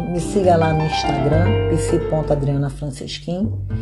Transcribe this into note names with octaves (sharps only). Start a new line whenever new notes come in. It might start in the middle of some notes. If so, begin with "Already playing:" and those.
Already playing: G5
A2 G3 D4
G5
A5
G5
E2 E3 A3 D4 F5
E5
C5
A#4
C3 F3 A#3 A4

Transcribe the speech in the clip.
Me siga lá no Instagram, psi.adrianafrancesquim.